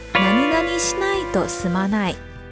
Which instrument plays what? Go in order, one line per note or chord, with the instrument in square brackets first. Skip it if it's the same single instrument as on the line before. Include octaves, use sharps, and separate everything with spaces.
[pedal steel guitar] F4 B4 C#5 D5